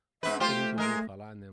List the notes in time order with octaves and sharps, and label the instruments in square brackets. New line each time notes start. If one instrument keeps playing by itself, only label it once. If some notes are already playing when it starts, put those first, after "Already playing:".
[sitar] G#2 B4 [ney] E5
[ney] A3 [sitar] F4 G4 C5
[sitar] G#3 A#4